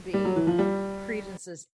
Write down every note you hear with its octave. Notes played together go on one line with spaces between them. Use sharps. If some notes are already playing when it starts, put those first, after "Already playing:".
G3
F#3
E3
F3
G3